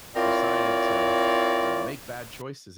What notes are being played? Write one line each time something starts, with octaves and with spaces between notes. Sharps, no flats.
C4 E4 F4 A#4 C#5 D5